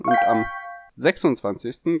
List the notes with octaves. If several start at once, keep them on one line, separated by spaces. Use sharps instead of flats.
F5 G5 C#6 G6 B6